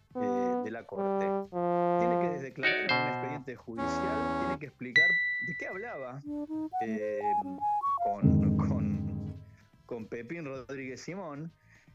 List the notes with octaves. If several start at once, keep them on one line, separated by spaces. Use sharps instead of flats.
B3
G3
F3
D#4 F#4 C#5 D5
B2 C5
E2 C#4
B6
D4
D#4
F#5
A3
C5
G#5
C#4
G#5
C#6
F5
F2 G#2 D3 D#3